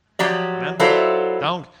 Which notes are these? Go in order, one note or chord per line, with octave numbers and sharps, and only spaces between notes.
F3 F#3 G4 D5
F#3 E4 F4 A4 C5 D5